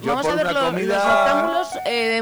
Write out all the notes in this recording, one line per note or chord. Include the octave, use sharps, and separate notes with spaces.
C#5 E5 G#5 C#6 F6
F#5